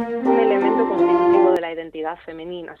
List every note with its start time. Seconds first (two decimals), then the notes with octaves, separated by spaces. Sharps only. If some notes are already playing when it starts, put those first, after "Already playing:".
Already playing: A#3 A#4
0.24 C4 D4 G4 A#4
0.61 F3 D4 A#4
0.97 F3 D4 F4 A#4
1.33 D4 G4 D5